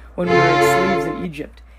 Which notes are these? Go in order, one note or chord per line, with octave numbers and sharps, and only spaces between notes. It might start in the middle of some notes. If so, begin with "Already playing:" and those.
C#3 F4 A4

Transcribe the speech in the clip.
when we were slaves in Egypt,